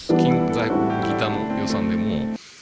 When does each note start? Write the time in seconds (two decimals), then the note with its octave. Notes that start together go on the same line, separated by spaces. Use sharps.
0.09 E3 G3 B3 D4
0.30 E4
0.50 A4
0.70 A2 G3 C4 E4 F#4
0.90 G4
1.03 E4
1.10 D4
1.30 D3 A3 D4 E4
1.50 C4
1.70 A3